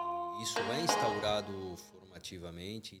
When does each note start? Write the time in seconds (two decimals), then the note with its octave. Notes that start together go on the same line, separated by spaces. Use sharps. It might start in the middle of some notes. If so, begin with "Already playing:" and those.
Already playing: F4
0.56 A#3
0.89 G#3